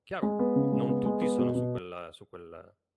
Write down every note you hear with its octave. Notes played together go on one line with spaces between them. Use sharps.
G#3
B3
C#3
G#3
B3
G#3
B3
B2
B2